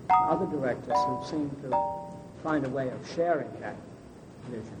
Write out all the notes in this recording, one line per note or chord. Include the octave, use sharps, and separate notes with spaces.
F#5 A#5 D#6
D5 F#5 B5
D5 G5 A#5